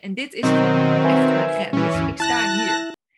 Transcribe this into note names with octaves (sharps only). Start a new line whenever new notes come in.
B2 D#3 F#3 C4 D#5
B4 E5 G#5
A#2 E3 G3 C#4
D2 G2
E4 A5 F#6 A#6